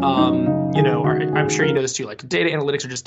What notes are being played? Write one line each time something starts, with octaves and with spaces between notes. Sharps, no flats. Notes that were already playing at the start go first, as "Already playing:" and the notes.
Already playing: F#2 F3 C#4
F#2 D#4
C#3 D#4
D#3 G#4
D#3 F#4
D#3 G#4
F3 A#4